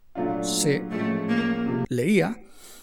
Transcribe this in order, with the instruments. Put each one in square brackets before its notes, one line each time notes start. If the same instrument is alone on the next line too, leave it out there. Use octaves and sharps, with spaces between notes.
[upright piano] A#2 F#3 A3 D4 F4
[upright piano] A2 F3 G#3 C#4 [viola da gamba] A3
[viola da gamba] A#3
[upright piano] C3 F3 A3